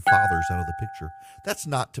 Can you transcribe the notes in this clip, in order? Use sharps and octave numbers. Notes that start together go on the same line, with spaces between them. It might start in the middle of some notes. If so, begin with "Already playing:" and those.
G5 F#6 G#6